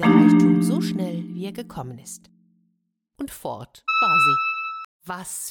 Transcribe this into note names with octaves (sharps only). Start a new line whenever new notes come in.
F3 A3 A#3 D4 D#4 G4
E6